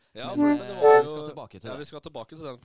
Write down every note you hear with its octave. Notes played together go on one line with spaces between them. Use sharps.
D4
A4 D5 F#5